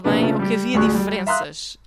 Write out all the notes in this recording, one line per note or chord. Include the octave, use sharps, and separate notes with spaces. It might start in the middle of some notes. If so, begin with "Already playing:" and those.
A#1 C3 D4 B4
C#3 F3 A3
G3 G4
A1 D2 G#4 C#6 F#6
G3
E5 F5 A#5 C6 D#6 F#6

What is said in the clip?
bem ou que havia diferenças?